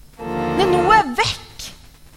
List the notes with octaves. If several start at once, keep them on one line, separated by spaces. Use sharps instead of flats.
D#2 D3 F3 A#3 A4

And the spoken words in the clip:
når noe er vekk.